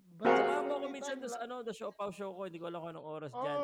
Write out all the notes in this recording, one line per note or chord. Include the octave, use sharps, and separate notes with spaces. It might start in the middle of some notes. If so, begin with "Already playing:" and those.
C4 F#4 G#4 A#4 F5 F#5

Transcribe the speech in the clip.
Basta Samahan mo ako minsan sa ano, the show pau show ko. Hindi ko alam kung anong oras Oo, dyan.